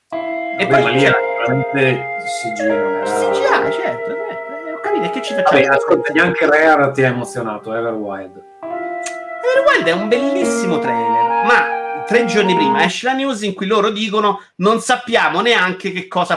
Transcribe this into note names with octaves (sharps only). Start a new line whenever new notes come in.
E4 F5
G#4
C5
A#4
A#4
G#4 F5
C#5
A#4 E5
C5
A#4
G4
G#4
A#4
A#4
G#4
C#5
A#4
A#4
G4
E4
F4 E5
E4
E4
C#4
A#3 F5
A#5
G#5
G5
A#3 F5
A#5
G#3
C6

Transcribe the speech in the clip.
E Vabbè, poi ma lì veramente CG, non era... CGI, certo, certo, eh, ho capito, e che ci facciamo? Vabbè, ascolta, neanche Rare ti ha emozionato, Everwild. Everwild è un bellissimo trailer, ma tre giorni prima esce la news in cui loro dicono non sappiamo neanche che cosa